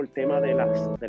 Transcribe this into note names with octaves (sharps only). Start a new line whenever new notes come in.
G#2 E3 A3 C#5
C#5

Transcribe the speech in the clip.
el tema de las, de